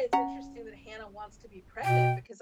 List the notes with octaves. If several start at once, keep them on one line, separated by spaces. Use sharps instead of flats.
C#4 F#5 A#5
B2 G5